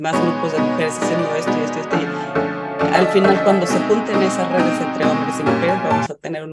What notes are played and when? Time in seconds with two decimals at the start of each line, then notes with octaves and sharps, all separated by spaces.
0.13 B2 G#3 B3 D#4 C#5
0.57 B2 G#3 B3 D#4
1.01 B2 G#3 B3 D#4 D5
1.11 D#5
1.19 D5
1.46 B2 G#3 B3 D#4
1.91 D3 F3 A3 C#4
2.35 D3 F3 A3 C#4
2.79 D3 F3 A3 C#4 D5
2.95 E5
3.02 D#5
3.24 D3 F3 A3 C#4 E5
3.37 D#5
3.49 E5
3.68 B2 G#3 C4 D#4
4.13 B2 G#3 C4 D#4
4.51 G#5
4.57 B2 G#3 C4 D#4 G5
5.02 B2 G#3 C4 D#4
5.46 A#2 G3 A#3 C#4 G#5
5.69 G#5
5.90 A#2 A5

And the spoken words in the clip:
más grupos de mujeres haciendo esto y esto y esto y al final cuando se junten esas redes entre hombres y mujeres vamos a tener un